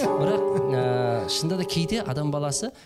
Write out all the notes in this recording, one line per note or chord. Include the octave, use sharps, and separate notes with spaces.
G3 D4 G#4 C#5